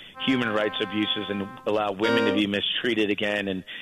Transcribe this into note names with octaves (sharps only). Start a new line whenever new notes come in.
C4
C4 A#4 C5 D5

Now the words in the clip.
human rights abuses and allow women to be mistreated again and